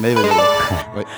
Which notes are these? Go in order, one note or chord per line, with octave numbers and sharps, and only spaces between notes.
B4
G#3
A4
D5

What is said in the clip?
Mais ouais, je vois. Ouais.